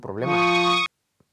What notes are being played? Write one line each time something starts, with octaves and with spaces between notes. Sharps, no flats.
F3 C#6 D#6